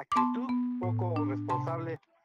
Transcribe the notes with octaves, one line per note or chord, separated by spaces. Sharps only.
D6
B3 A5 C6
B3
A2
D4
C3 A5 C6